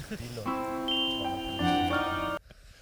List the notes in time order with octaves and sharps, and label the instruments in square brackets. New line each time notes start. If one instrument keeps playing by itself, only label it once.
[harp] C4 E4 [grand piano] C#6 E6
[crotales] F7 G7
[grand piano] G5
[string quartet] F2 F#5 G5 [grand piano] D4
[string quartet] D#4 [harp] D5 [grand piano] C#6 F6